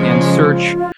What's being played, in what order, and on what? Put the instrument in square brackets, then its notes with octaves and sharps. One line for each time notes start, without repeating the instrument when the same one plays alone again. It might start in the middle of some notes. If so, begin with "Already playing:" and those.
Already playing: [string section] C#3 F3 G#3
[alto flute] F4